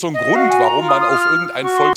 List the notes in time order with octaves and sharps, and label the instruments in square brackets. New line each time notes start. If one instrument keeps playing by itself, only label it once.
[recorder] D#5
[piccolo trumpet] F#4 [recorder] F5
[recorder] G#5
A#5
[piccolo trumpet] F4
[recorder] D#6
D#6
F6
F6
[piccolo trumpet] F#4 [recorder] C#6
[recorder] C6